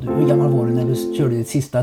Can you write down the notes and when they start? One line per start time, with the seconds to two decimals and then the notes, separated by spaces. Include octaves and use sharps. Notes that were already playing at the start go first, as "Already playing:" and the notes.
0.06 A3 C4 F4 A4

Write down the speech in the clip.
du, hur gammal var du när du körde ditt sista